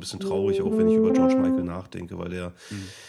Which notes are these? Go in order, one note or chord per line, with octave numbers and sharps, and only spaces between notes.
G3
A3
C4